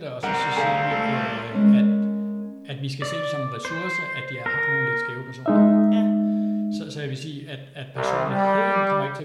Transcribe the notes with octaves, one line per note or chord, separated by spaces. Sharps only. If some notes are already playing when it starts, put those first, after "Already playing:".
G3 C4 A#4 F#5
A3 G#4 F5 A#5
A3 A4
G#3 C#4 A#4 E5
D5
C5
A#4
G#3 D#4 E5
C2
G3